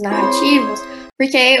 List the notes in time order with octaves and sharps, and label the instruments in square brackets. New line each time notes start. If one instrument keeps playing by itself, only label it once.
[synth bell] C4 E5 D#6 [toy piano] E4 G#4 B5 [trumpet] C5 [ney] C#5